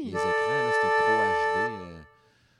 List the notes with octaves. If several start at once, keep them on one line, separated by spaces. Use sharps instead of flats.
A4 D5